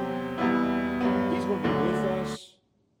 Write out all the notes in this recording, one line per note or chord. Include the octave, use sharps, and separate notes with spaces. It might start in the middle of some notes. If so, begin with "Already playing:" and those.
Already playing: E2 C3 F#3 C4 G4
E2 B2 G3 B3 E4
G2 F#3 B3
D2 D3 F#3